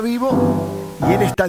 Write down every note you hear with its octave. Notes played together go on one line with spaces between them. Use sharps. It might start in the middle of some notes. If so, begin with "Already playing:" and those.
G1 G2 E3 G3
B1 B2 B3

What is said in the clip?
vivo y Él está